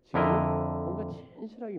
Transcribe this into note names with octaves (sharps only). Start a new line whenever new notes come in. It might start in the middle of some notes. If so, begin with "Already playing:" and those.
F2 D3 E4 A#4 D#5